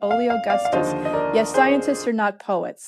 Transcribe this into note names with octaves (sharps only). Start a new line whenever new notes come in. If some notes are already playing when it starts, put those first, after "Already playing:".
Already playing: F5
F5
F5
D5 F5
F5
D#2 D3 F3 C5 D#5
D#5
A#4 D5
G#4 C5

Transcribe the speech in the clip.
Oleogustus. Yes, scientists are not poets.